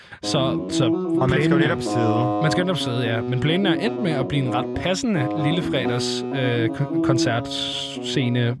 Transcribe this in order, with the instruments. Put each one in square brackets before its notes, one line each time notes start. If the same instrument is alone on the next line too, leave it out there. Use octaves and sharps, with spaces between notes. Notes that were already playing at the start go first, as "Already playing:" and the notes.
[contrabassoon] G#2
E2
E2
F#2
E3
E3
F#3
E3
F#3
E3
B2
G#2
C#3
C#3
B2
C#3
E3
C#3
B2
B2
B2
F#2
F#2
G#2
B2
C#3
G#2
G#2
F#2
E2
F#2
B2
C#3
C#3
E3
C#3
C#3
E3
E3
E3
C#3
C#3
B2
C#3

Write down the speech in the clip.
Så, så og man skal jo netop sidde. Man skal netop sidde, ja. Men plænen er endt med at blive en ret passende lille fredags øh, kon- koncertscene,